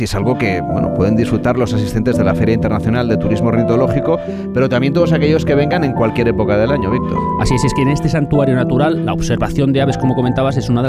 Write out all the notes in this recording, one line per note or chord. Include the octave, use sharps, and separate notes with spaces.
D3 F5
F3 F5
E2 E5
D5
D3
C5
B3
F3
B3
B3
E2 D5
F3
D3
F3
E2 D5
C5
F3
D5
F3 E5
D5
F3
E5
F2 D5
G3
F2
E3
E2 C5
E1
D3 D5
F5
F3 G5
G5
D3 A5
D2
D2
G3 B5
E2 C6
A3 B5
A3 B5
A5
A3 B5
E3 F5
E3
G3 E5
E3
E3
E3
F2
F2
A1 F5
G5
A2 A5
A1 G5
A1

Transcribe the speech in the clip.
y es algo que bueno, pueden disfrutar los asistentes de la Feria Internacional de Turismo Ornitológico, pero también todos aquellos que vengan en cualquier época del año, Víctor. Así es, es que en este santuario natural la observación de aves, como comentabas, es una de